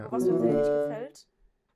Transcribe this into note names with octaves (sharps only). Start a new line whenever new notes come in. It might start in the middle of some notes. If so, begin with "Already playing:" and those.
B2
F#3
E3
A#2
D3